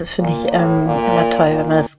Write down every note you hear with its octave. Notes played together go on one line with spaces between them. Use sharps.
A#2
A2
A#2
A#2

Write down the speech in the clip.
ist, finde ich, ähm, immer toll, wenn man das